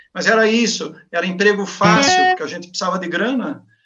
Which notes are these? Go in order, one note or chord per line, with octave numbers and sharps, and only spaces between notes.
F3
C#4
F#4